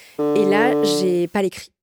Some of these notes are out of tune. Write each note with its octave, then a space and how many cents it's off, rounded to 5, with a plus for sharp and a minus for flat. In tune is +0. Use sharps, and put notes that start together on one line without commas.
D3 +5